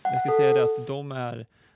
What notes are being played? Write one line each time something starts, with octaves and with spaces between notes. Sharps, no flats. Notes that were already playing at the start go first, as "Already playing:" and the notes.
F#5
F#5
A4